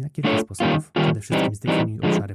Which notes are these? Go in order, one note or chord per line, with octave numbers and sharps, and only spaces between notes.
A3 D4 F4 A4 C#5
D#3 G3 A#3 C#4 F4
D#3 G3 A#3 C#4 F4
E3 G3 C4 D#4
E3 G3 C4 D#4
D3 F3 G#3